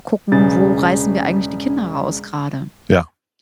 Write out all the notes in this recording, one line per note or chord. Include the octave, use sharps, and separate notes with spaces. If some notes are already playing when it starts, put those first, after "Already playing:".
E1 C#3 A6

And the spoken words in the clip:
gucken, wo reißen wir eigentlich die Kinder raus gerade. Ja.